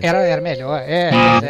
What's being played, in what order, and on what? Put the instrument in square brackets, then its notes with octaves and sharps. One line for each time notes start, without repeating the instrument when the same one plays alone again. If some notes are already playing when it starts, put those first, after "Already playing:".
[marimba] C5
[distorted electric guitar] A#2 [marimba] C5 B5 D#6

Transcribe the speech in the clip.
Era, era melhor, é, pois é.